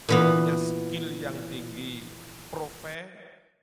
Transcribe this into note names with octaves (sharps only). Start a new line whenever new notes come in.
A#2 E3 B3